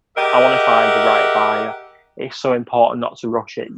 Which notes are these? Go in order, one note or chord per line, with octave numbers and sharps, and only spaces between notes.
G4 G#4 A#4 D#5 E5 F#5